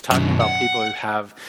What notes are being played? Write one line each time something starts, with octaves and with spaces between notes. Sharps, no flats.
B1 F#2
F#5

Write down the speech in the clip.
talking about people who have